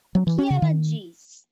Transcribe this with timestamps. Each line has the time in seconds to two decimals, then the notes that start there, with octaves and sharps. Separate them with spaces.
0.15 F#3
0.27 E3
0.39 C#4
0.50 C#3
0.62 D#3